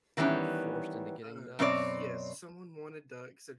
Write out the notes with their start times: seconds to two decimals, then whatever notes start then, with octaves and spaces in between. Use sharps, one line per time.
0.17 D#3 E3 G3 B3 C#4
1.59 F#2 B2 C4 C#5 D5